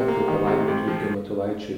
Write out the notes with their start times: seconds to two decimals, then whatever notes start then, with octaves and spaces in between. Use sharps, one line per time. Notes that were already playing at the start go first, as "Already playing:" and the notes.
Already playing: C3
0.08 A#3
0.28 D#3
0.48 C3
0.68 C2
0.88 F3